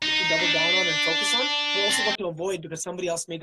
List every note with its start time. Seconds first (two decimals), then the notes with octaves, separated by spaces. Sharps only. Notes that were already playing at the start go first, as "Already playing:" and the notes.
0.03 D#4
0.40 D4
1.89 C4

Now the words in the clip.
double down on and focus on, but also what to avoid because somebody else made